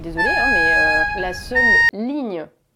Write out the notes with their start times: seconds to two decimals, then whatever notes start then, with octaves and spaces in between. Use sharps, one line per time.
0.18 A5
0.26 G#5
1.56 A#5